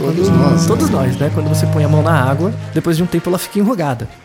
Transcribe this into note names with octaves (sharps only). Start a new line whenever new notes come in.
F#2 E3
A1 F#2
G#2 D#3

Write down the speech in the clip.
Todos quando... nós, Todos é. nós, né? Quando você põe a mão na água, depois de um tempo ela fica enrugada.